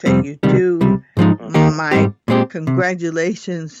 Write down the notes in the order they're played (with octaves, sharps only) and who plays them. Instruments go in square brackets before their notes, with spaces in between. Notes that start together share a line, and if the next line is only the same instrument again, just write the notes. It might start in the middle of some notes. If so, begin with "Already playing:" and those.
[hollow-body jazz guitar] F2 C3 G3 C4
C#2 C3 D#3 G3
C#2 C3 G3
G#2 F3 G#3 D#4
D#2 D#3 A#3 D#4 G4
G#2 G3 C4 G4
A#2 G#3 C4 G4
C3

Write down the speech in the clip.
that you do. Mm-hmm. My congratulations